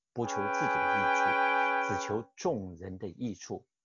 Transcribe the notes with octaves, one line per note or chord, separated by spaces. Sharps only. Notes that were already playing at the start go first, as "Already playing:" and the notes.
C#4 G#4 B4 G5